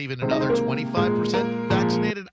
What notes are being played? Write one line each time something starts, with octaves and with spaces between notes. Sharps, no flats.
C3 D#3 G#3 C4 C5
D#4 D#5
C4 C5
A#3 A#4
A#2 G#3
A#3 A#4
A#2 F3 G#3